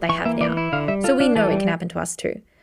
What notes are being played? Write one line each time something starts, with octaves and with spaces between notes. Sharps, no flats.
E3 C#6
A#3 E5
E3 D5
E4
D3 F5
G3 E5
F4 A4
D4 F4
E3 A4
G3